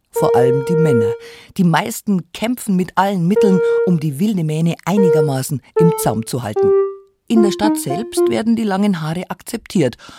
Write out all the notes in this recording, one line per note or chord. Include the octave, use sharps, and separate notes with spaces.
A#4
A#4
A#4
A4
G4
F4
D#4
F4
F4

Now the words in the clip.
Vor allem die Männer. Die meisten kämpfen mit allen Mitteln, um die wilde Mähne einigermaßen im Zaum zu halten. In der Stadt selbst werden die langen Haare akzeptiert.